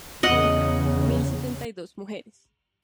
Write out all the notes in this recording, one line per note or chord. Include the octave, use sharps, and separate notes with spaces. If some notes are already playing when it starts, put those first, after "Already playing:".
E2 C#3 D#5 F#5